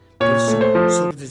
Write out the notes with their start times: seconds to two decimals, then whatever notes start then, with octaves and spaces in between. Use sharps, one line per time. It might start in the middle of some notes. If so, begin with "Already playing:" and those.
0.20 A#2 C#5
0.48 A3
0.61 C5
0.75 F3